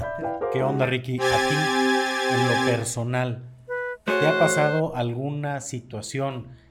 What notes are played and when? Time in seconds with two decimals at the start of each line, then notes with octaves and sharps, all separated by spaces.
0.01 D5 E5 B5 G6
0.21 E4 B4 D5 F5 G5
0.41 F#4 G#4 A#4 C5 F5 D6
0.59 G#3 D#4 F#4 G4
0.82 G6 A6 D7 D#7
1.18 C4 G4 G#5 G#6 A6
3.68 B4
4.08 A3 F#4 G#4 C5 C#5 F#6